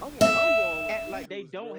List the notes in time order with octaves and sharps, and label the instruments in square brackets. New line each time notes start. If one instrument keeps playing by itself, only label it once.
[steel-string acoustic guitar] E5